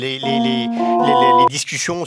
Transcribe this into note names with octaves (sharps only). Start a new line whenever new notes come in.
A#3
F4 A5
B3